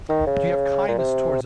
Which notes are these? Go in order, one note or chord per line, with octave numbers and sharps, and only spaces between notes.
D#3
C#3
A#2
C3